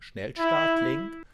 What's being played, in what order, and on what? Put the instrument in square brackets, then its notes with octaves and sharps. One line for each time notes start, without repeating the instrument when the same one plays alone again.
[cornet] E4